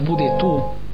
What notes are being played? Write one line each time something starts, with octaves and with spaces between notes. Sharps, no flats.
G1 C5 G#5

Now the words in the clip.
bude tu